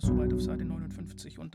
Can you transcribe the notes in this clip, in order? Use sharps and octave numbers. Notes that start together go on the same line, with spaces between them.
B1 G2 B2